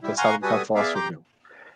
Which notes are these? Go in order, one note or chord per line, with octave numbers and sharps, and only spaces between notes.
G3 E4
F5 F#5 G#5 A#5 C6 C#6
G3 F#4 A4 B4 G#5 D#6
B3 G#4 D5 E5 F5
G4 G5 A#5 C6 D6 G6